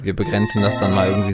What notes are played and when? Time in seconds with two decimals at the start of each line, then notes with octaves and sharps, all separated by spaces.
0.20 F4 A5 A#6
0.57 A#2 C4 D#5 E5
0.88 D#4 F#4 D#6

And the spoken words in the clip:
wir begrenzen das dann mal irgendwie